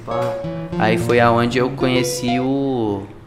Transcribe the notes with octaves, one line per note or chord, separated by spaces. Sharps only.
C#5
E3
F3
A#2
G2
C#3
F4
B4
F5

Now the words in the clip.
pá. Aí foi aonde eu conheci o,